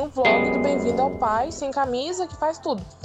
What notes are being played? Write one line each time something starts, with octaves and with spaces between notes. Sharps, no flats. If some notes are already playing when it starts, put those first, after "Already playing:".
F#2 G3 G#3 B3 C7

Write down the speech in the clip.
um vlog do Bem-vindo ao Pai, sem camisa, que faz tudo.